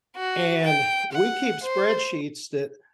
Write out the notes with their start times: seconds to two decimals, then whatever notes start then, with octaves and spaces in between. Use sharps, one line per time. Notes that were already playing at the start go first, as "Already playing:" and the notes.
0.17 F#4
0.65 G5
1.13 F#5
1.64 C5